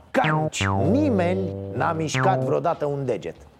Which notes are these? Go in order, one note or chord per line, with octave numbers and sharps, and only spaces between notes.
D#3
G2
C3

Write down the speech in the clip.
Canci, nimeni n-a mișcat vreodată un deget